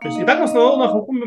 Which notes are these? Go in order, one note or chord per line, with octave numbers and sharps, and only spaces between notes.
A#3 D#4 F5
D#5
F5
D#5
F5